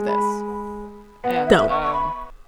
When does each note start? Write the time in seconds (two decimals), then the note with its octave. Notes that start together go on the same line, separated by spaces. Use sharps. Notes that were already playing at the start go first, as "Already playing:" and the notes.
Already playing: G#3
0.08 B5
1.24 B3 F#5
1.35 F#5
1.46 E5
1.58 E5
1.70 C#6
1.83 C#6
1.93 B5